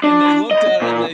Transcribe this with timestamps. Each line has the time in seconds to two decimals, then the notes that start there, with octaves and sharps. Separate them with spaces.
0.04 D4
0.51 D#5
0.82 A#2